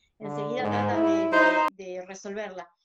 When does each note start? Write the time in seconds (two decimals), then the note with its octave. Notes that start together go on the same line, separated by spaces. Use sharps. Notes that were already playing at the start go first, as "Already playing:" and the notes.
0.22 D3
0.59 G#2
0.92 E4
1.32 D#4 C5